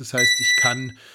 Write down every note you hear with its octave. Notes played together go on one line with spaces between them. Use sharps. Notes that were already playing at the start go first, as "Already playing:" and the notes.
B6